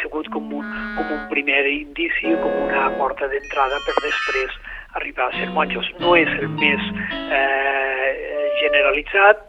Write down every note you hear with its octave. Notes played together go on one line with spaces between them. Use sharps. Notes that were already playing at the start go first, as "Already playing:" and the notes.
A3
G#3
C#5 F#5
E2 F3 G#3 B3 F#4 G#4 C#5
A#6 D#7
G7
C#6 F6 G7
C#6 D#6 F6 A#6 B6 G7
E6 G6 A6 A#6 D#7 F#7
D#6 G6 A#6 C#7 D#7 E7
F#3 B3 F4
B1 D3 C4 D#4 F#4 D5
A2 D#3 D#4
F#2 G#3 A#5
C#4 E4
D5